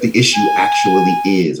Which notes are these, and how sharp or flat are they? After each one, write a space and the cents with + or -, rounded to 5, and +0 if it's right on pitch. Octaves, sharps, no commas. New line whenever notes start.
G#5 -10